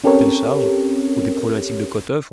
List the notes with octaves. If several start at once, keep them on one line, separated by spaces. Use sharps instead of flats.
C4 C#4 G4 A4 A#4 C#5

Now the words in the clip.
telle charge ou des problématiques de cut-off.